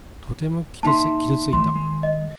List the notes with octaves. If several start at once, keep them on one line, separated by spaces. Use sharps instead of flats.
A#3 D#4 E5 A5 C6
D#3 E3 A3 C6
G#3
D#5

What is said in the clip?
とても傷つ傷ついた。